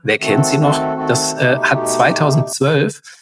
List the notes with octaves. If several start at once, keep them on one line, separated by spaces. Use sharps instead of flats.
D#3 A3 C4 F#4 A4
D#3 A3 C4 F#4 A4
D#3 A3 C4 F#4 A4
B2 A3 D#4 G4
B2 A3 D#4 G4
B2 A3 D#4 G4